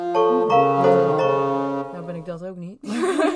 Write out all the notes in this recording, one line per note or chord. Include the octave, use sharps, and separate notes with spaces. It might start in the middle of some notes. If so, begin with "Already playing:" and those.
Already playing: F3
A4 C#5 A5 C#6
D#3
C#3 A#4 F5 A#5 C#6
F#3
C#4 A4 C5 D#5 F#5
F3
D#3
C#3 C5 D#5 A#5 C#6